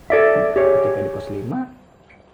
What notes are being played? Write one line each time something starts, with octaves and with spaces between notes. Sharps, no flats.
A4 D5 E5
G4 G#4 C#5